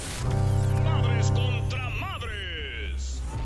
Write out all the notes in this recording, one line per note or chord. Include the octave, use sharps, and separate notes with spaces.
G2 C3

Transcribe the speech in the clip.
Madres contra madres.